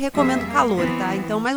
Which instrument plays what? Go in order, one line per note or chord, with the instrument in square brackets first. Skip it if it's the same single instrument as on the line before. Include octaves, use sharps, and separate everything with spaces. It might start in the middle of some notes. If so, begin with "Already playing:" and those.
[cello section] F2 G3 A#3 G#4 E5
A#3
E3 B3 C4